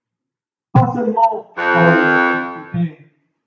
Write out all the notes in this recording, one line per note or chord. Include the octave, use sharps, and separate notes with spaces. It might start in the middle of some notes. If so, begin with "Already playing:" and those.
F2